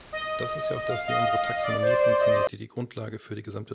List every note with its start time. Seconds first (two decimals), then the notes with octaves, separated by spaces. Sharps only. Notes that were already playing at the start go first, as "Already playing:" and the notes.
0.12 D#5
0.88 F5
1.08 D#5
1.63 D5
1.82 C5
2.01 C5
2.21 D#5